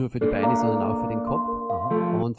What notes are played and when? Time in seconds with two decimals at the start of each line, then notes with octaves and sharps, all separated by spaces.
0.21 A#3 D4 A4
0.43 D5 F5 A#5 D6
0.64 A4
0.85 D5 F5 A#5 D6
1.06 A#4
1.27 F5 C6
1.48 A#4
1.70 F5 C6
1.90 F3 A3 A4